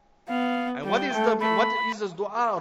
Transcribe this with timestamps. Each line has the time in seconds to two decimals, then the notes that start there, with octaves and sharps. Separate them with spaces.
0.28 B3 F5
0.84 G3 G5
1.13 A3
1.40 A3 B5